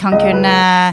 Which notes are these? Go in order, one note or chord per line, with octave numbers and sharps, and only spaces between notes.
C#2 D#5
C#2 B4